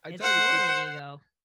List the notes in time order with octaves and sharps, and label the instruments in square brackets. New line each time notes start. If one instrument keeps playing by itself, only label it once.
[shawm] C5 [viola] F#5